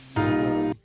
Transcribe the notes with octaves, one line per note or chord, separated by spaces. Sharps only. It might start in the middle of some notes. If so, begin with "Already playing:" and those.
B1 A#2 G3 D#4 F4